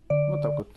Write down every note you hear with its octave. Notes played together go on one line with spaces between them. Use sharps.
D3 D5